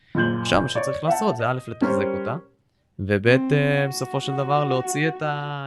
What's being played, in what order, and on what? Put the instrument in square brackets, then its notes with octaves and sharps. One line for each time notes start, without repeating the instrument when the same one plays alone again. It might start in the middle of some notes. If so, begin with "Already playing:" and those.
[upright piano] F#1 A#2 F3 G6 F#7
C#5 D5
E5 F#5 A5
D#5
G3 C#4 A#4 C5 C#5
[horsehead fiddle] C4
F#4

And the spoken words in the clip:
עכשיו, מה שצריך לעשות זה א', לתחזק אותה, וב', אה, בסופו של דבר, להוציא את ה...